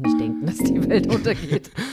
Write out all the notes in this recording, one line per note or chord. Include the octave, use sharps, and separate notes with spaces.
A#3 D#4
F#1 C4